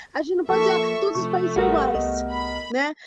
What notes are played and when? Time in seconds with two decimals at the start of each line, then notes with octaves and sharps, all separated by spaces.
0.49 F3 A#3 A4 E5 C#6
1.15 C3 F3 A3 C#6
1.56 A1 G3 G#4 A#4 F5 F#5
1.95 C2 B3 D#5
2.32 B5